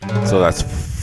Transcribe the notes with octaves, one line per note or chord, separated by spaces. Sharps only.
G2
A2
G#3
A#2
D3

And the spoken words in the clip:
So that's